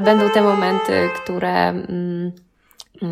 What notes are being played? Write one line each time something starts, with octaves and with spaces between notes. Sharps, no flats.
A4
C5
A4
G#4
A4
C5